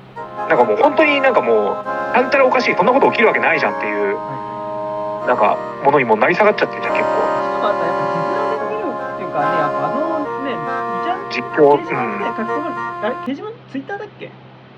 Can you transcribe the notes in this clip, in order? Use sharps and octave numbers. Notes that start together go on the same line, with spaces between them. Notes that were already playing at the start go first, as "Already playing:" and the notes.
G#3 C4 F4 A#4 A#5
G#4 G#5
D#5
F4 F5
F5
G4 G5
F4 F5
G#3 C4 C#4 F4 C5
G#3 C#4 D#4 C#5
G3 A#3 D#4 F4 D#5
F5
G3 C#4 D#4 F4 D#5
G#3 C#4 F4 C#5
C4 C5
C4 C5
A#3 F4 A#4
C4 C5
C#4 C#5
A#3 A#4
A#4
A#3 F4 G#4
A#3 A#4
A#3 A#4
A#3 A#4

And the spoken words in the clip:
なんかもう本当になんかもう、なんたらおかしい、そんなこと起きるわけないじゃんっていう、はいはいなんか、ものにもなり下がっちゃってるじゃん、結構。しかもあとやっぱ字面で見るっていうかねやっぱあのね 2ちゃん実況掲示板にね書き込まれあれ掲示板ツイッターだっけ？